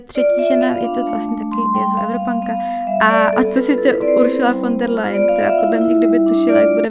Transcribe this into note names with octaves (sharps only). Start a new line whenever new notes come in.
F4 D5
F4 E5
B3 F5
D4
A3
A3
G3 C6
G3 G5
G3 F5
B3
B3 F5
B3
G3 E5
G3 D5
B3 A4
F4 B4
E4 A4
B4
C4 D5
C5
B3
G3
B3
F4
B3 D5
F5
F4
E5
E4
E4
G3
D4
F4 D5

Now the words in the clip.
třetí žena, je to vlastně taky, je to Evropanka, a, a to sice Ursula von der Leyen, která podle mě, kdyby tušila, jak bude